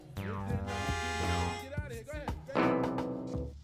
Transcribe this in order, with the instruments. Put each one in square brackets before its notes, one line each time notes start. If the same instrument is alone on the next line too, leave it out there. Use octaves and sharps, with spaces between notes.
[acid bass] G2
[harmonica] F4 G4 G#4
[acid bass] F2
[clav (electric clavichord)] B1 C3 E3 B3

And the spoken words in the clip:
and then let me do mine and we get out of here. Go ahead, go ahead.